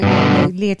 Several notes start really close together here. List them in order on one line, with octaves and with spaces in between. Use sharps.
G2 B2 D#3 D3